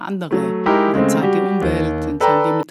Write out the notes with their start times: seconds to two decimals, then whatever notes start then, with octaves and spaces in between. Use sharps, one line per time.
0.31 F#3 A3
0.66 G#3 D#4 E4 G4 A#4
0.93 C#3 G#3 A3 C4
1.21 G3 F#4 G4
1.61 D#2
2.20 A4 B4 D5 G5 A5 A#5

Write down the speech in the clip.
andere den zahlt die Umwelt, den zahlen wir mit